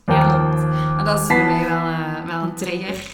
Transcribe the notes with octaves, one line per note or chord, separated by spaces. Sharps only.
D#2 F3 A#4 G5
E3 B3 A5 B6 C7